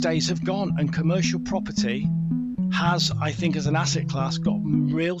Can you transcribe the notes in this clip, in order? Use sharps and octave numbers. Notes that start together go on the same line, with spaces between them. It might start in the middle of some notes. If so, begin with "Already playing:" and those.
Already playing: D#3 B3
E3
B3
E3
E3
B3
G#3
G#3
E3
B3
F#3
D#3
A2
F#3
C#3
E3
E3
G#3
B3